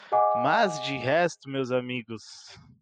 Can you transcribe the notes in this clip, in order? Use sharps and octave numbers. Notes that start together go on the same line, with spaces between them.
G#4 D#5 F#5 G#5 D6